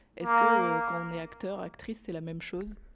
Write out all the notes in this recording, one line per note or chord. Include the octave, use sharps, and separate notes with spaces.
A#3